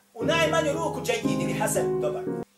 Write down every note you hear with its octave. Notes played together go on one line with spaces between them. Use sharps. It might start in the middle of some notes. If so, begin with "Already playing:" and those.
F2 C3 D#3 A#3 C#4 A#4
A#4
G#4
C#2 C3 D#3 G#3 C4
F#4
C#3 F3 A#3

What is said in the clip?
U najmanju ruku džajid ili Hasan, dobar.